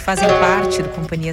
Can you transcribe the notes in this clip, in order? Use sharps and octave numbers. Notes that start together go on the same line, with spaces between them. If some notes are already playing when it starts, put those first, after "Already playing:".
G4
G#3
F#3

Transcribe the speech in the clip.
fazem parte do Companhia